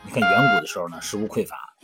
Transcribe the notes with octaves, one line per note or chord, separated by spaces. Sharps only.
F5